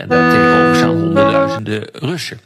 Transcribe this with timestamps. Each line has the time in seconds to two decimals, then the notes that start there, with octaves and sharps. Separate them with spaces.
0.11 E3 B3
1.16 C#4
1.33 C#4